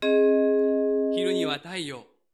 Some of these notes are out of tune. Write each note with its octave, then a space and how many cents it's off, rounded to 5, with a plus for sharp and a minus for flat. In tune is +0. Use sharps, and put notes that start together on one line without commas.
C4 +45 G#4 +0 D#5 +0